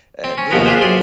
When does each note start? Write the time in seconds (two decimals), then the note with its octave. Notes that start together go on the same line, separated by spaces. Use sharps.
0.24 C4
0.38 C#4
0.51 A#1 D#2 C3 F3 B3 A#4
0.66 D4 F4 G4 G#4 C5
0.81 F#2 G#4 D5 C6